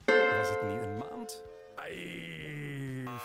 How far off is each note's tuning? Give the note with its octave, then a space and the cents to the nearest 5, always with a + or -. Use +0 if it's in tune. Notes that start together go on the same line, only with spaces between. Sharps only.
A4 +0 C5 +0 F5 +35